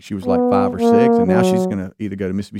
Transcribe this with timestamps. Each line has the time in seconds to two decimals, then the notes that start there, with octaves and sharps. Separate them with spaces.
0.25 B3
0.76 A#3
1.26 F#3